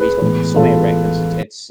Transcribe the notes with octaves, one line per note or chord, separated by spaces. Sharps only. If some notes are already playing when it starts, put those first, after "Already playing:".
Already playing: G#4 B4
A2 E3 G#3 B3
A2 E3 G#3 B3 F4 A4